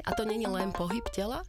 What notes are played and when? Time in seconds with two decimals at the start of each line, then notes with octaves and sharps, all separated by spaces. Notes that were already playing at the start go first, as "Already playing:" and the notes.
0.12 F5
0.29 G#4
0.45 B3
0.60 F3
0.75 F3
0.90 A#4
1.06 D5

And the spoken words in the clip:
A to není len pohyb tela.